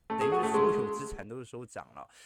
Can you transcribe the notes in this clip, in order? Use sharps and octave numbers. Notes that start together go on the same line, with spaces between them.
A3
G#4
F#4
A3
G#3